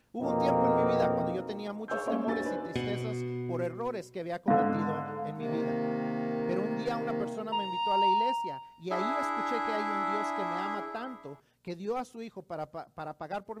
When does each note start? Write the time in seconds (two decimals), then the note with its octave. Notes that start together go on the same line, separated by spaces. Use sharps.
0.20 A#1 F2 B2 A#3 C4 D#4
1.88 G#4 C#5 F5 G#5 E6 G6
2.05 A3 A#3 C#4 C#5
2.27 D2 G3 B3 G#5 A6
2.44 D4 D#4 B4 C5
2.76 B2
4.48 G#2 D3 F5
5.37 C3 D#3 A#3
7.52 A#5
8.91 D4 E4 G#4 E5